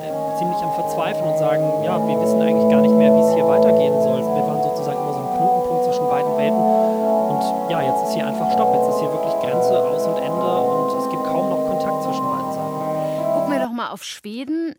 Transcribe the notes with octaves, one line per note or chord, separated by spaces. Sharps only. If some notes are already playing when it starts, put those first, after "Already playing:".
Already playing: D#3
C#4
C#4
G#3
D#3
D#3
D#3
D#3
D#3
C#4
A2
E3
A2
E3
A2
A2
A3
A3
E3
A2
A2
A3
E4
F#3
B3
F#3
G4
G4
F#3
B3
F#3
F#3
B3
G4
A3
F#3
A3
E4
C#4
F#3
C#4
C#4
C#4
A3
C#4
F#3
B2
C4
G#3
E4
E4
B2
C4
E4
G#3
C4
B2
C4
C4
C4
D#3
C4
D#3
C4
G3
C4
G3
D#3
D#3
D#3
G3
E4
G3